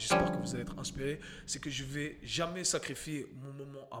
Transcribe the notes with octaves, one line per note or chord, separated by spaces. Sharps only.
D3 F3 G3 C#4